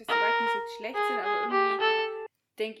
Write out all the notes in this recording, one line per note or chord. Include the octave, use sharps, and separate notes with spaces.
A#4
G#4
G#4
G4
A4